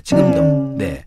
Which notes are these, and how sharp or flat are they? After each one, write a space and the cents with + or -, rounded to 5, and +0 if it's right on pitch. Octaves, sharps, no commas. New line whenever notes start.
C#4 -30 D5 +0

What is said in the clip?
지금도. 음, 네.